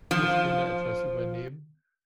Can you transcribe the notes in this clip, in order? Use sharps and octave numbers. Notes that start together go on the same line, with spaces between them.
F3